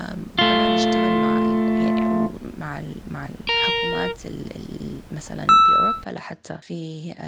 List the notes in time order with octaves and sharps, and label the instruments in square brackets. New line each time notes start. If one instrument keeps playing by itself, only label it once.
[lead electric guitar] A3 F4
[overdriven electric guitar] A#4
[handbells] E6